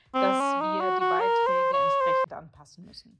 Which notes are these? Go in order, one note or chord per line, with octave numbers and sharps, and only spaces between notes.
C4
C#4
D#4
F#4
F#4
A#4
C5
C#5
C5